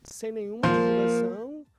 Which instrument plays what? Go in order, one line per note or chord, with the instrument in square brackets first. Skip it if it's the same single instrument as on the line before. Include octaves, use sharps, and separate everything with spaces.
[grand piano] F3 C6 G6 [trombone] A#3